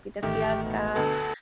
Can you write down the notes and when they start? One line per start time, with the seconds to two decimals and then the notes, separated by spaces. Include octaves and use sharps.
0.23 A1 D#3 A3 G4
0.64 B2
0.95 D2 D3 B3 A4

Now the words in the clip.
Peter Fiasca,